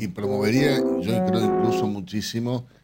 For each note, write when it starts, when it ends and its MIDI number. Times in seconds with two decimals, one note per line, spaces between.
0.23 0.46 48
0.54 1.01 59
0.54 1.01 60
0.54 1.01 64
0.54 1.01 67
1.09 1.39 54
1.40 1.86 53
1.40 1.86 56
1.40 1.86 60
1.40 1.86 66